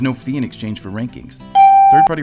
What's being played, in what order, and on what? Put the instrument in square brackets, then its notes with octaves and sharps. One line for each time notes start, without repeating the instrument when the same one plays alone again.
[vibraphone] G5